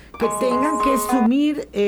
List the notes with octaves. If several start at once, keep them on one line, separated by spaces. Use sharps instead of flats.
D6
G#3 C#6
G#3
G#3 C#6
B3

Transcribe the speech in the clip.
que tengan que asumir,